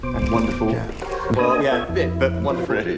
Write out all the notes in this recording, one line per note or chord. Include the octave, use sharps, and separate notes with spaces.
B2 C5 D6
F#4 G4 A#4 C5 C#5
A#3 D4 D#5 G#5 D#6
B3 F4 A4 C#5 E5 G#6
F2 E4
F3 E4 F4 B4 C5